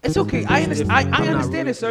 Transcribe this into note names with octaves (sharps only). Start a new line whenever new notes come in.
D#3
G#2 E3
G#2 E3
G#2 D#3 F#3
G#2
F#2
C#3
C#3 E3 G#3
F#2